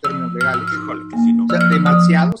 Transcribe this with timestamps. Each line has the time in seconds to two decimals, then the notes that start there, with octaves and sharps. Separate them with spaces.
0.05 F3 E6
0.40 G#2 F6
0.54 E6
0.68 F6
0.76 D#4
1.13 A#3
1.50 F3 E6
1.61 F6
1.72 E6
1.85 F3 D#6